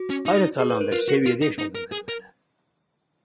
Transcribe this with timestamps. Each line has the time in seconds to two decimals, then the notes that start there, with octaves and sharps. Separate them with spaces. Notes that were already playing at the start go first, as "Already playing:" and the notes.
Already playing: F#4
0.10 C#4
0.26 D#4
0.59 G#4
0.70 B4
0.81 A#4
0.92 F4 A#4
1.08 F#4
1.26 F4
1.41 D#4
1.58 D#4
1.75 A#4
1.92 G#4
2.09 A#4